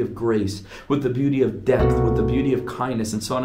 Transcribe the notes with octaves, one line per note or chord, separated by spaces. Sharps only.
C2 B2 A#3 F#4 A4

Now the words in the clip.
of grace with the beauty of depth with the beauty of kindness and so on